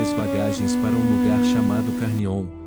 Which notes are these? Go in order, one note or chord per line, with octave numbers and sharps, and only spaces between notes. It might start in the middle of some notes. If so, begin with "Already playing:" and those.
Already playing: D4
C#4
B3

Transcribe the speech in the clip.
as bagagens para um lugar chamado Carnion,